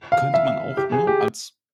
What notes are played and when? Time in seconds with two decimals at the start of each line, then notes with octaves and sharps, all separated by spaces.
0.12 F5
0.34 E5
0.77 G4
0.92 G#4
1.07 G4